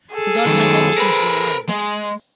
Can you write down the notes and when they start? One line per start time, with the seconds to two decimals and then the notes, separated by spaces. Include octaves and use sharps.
0.14 G#4 A4
0.47 F#2 D#3
0.98 A#4 B4
1.69 G#3